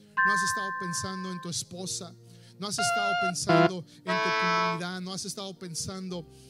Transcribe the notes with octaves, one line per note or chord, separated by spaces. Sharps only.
C6 G6 A6
F5
E3 F4
A3 E4